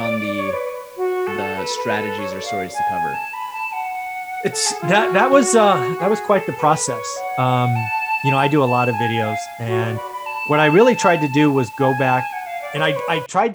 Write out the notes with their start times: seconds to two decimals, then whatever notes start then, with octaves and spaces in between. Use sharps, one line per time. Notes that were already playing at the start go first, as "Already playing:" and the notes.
Already playing: D5
0.39 C#5
0.53 B4
0.97 F#4
1.27 A4
1.56 B4
1.77 B4
1.96 A4
2.19 C#5
2.31 D5
2.45 F5
2.74 G#5
2.94 G#5
3.13 A5
3.33 B5
3.53 A5
3.73 F#5
4.52 A4
4.66 G#4
4.81 F4
4.96 F#4
5.70 F#4
5.99 G#4
6.28 A4
6.58 B4
6.87 C#5
7.17 F#5
7.46 F#5
7.76 A5
8.64 A5
8.93 G#5
9.23 F5
9.68 F#4
9.82 D5
9.96 B5
10.12 B5
10.26 A5
11.79 G#5
11.98 A5
12.18 G#5
12.33 F#5
12.47 F5
12.62 D5
12.76 C#5
12.96 B4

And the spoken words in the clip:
on the the strategies or stories to cover? It's that that was uh that was quite the process. Um you know i do a lot of videos and what i really tried to do was go back and i i tried